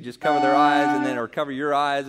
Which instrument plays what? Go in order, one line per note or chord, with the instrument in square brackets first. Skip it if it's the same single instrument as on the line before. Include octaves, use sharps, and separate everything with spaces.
[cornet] D4 [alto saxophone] F#5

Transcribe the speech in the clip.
Just cover their eyes and then, or cover your eyes.